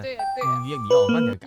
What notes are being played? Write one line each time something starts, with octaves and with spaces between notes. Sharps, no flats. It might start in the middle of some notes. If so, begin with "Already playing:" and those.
G5
D6
B4
A#3